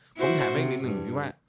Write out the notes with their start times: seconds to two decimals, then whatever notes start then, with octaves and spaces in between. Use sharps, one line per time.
0.18 E4 F#4 C5
0.53 C3
0.85 G2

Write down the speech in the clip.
ผมแถมให้อีกนิดหนึ่งผมคิดว่า